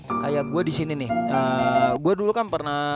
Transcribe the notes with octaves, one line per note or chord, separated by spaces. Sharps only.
A#2 G3 A#3 D6
A#2 F3 A#3 F5
G5
F5
F5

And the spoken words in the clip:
kayak gue di sini nih, eh gue dulu kan pernah